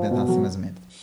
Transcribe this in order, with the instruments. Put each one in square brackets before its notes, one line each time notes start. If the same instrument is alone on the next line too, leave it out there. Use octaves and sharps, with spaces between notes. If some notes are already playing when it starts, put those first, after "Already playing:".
Already playing: [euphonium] F3
[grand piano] B2
F#3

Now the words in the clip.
pensar assim mais ou menos.